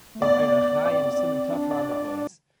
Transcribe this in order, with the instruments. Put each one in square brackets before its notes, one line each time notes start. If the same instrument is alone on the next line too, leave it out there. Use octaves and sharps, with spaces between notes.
[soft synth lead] A3
[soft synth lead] B3 [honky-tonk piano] D5
[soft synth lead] C4 [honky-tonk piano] D5
[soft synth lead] C4
D4
[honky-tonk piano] D5
D5